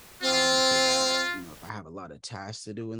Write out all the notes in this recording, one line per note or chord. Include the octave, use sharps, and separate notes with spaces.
C4 F4